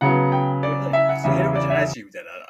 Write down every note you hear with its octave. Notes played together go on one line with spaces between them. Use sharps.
C#3 F#3 B3 F#5
G5
D5
E5
F#5
E2 C#3 G3 C#4 E5
E5
D5
E5